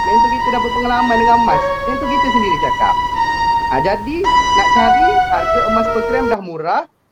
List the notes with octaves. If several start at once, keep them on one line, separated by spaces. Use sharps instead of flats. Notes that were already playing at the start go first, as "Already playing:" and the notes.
Already playing: A#5
B5
A#5
C#5
B5
B5
A#5
B5
F#5
E5
A#4